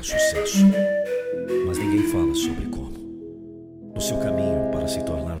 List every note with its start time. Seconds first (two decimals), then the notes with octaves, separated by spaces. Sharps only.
0.10 D#5
0.34 G#4
0.52 G3
0.71 D5
1.05 B4
1.48 F#4
1.75 D#4
1.97 E4
2.42 B3
3.91 C3 G#3